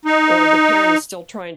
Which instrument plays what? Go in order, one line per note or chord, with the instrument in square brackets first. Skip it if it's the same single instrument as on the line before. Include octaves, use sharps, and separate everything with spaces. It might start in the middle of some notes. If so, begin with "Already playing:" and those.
[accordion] D#4